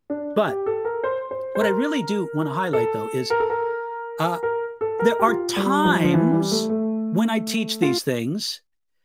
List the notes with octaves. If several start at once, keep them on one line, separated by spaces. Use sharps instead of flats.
D4
G4
A4
A#4
C5
C5
C5
A#4
A4
A#4
A4
A#4
A#4
A4
A#4
G4
F4
G3
F3
F3
E3
G3
A3
A3
F4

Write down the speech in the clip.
But what I really do want to highlight, though, is uh, there are times when I teach these things